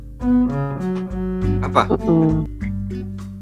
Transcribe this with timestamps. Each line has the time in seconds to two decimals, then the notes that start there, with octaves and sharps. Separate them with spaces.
0.20 B3
0.50 C#3
0.80 F#3
1.09 F#3
1.99 A3